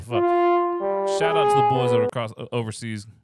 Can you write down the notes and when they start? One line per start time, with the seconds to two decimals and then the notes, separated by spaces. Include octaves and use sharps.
0.12 F4
0.81 G3
1.21 G#4
1.75 B3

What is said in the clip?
a fuck. Shout out to the boys that are across overseas.